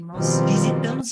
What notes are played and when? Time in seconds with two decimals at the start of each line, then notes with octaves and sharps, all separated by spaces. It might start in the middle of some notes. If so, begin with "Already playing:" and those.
0.17 B2 D#3 F3 G3 C4